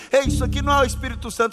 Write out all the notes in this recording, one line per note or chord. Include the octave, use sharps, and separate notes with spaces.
F1 C#2 G#2 D4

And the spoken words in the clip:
Ei, isso aqui não é o Espírito Santo.